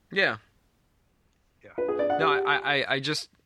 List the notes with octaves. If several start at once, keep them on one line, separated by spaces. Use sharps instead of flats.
B4
G#4
D5
F#5
G4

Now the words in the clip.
Yeah. Yeah. No, I, I, I just